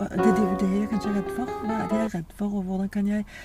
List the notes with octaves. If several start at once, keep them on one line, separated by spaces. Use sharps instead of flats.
C#3 F#3 B3 F#4
G#4
G4
G4
G#4
G#4
A4
G#4
C4 E4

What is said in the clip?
Det det er jo det jeg kanskje er redd for. Hva er det jeg er redd for, og hvordan kan jeg